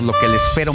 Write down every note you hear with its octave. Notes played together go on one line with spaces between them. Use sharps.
D5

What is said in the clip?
lo que le espero